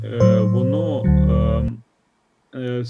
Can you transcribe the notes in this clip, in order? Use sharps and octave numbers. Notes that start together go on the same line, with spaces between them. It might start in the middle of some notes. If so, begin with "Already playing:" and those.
Already playing: A2
A2 F#3 C5
D2 D3 F#3